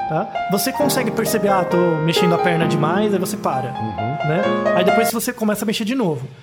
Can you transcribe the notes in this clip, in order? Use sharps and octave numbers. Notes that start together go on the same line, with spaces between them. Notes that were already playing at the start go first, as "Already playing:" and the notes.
Already playing: G5 G#5
F5
A#5
C3 D#3 G3 A#3 G#5
D#5
C5
A#4
G#4
G5
A#2 F3 G#3
G5
G#5
F5
F5
C5
A#2 G#3 C#5
D#5
F5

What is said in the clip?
Tá? Você consegue perceber, ah, tô mexendo a perna demais, aí você para. Uhum. Né? Aí depois você começa a mexer de novo.